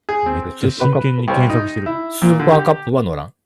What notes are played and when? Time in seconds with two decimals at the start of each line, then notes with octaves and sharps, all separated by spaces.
0.09 G#4
0.26 C4
0.80 B4
1.28 C2
1.50 D#4
1.86 E4
2.22 A#2
2.39 D3
2.52 G4